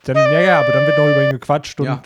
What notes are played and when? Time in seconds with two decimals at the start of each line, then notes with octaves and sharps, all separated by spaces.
0.15 D#5
0.26 D5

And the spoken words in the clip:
Dann, ja, ja, aber dann wird noch über ihn gequatscht und Ja.